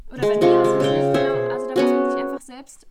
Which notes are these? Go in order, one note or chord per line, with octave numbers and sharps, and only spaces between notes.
G#3
C3 G#3 F4 C#6
G#3
C#3 G5
G#4 C5 C#5 E5
B3 C#4 F#4